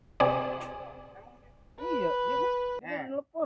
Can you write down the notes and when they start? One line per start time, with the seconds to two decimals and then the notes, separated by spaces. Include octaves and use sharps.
0.20 C3 G#4 D5
1.80 B4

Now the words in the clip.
Emang gua, emang dia. Iya, dia Gua- dia eh, telepon.